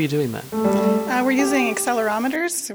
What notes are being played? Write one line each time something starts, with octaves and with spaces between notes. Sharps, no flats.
A3
G3
A3
G4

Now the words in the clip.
you doing that? Uh, we're using accelerometers,